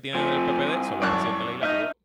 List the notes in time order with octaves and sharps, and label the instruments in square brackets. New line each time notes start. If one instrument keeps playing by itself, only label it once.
[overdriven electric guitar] F3 A3 [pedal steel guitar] C4 [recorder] G#5
[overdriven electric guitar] C2
[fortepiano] G#1 F#2 F#6 [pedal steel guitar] D5 A5 [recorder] C#6
[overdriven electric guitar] D#4 [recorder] D#5 [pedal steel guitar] E5 F6 G6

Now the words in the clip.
tienen del PPD son los presidentes legislativos,